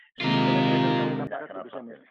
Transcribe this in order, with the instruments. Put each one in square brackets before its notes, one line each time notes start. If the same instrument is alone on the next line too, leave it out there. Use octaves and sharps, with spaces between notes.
[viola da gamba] C3 D#3 G#3 [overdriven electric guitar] F4 A#4